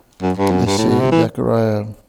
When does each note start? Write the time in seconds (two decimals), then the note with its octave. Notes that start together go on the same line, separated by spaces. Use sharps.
0.22 F#2
0.37 G2
0.51 F#2
0.66 G2
0.78 A2
0.89 B2
1.00 C3
1.12 E3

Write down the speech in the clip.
Let's see, Zechariah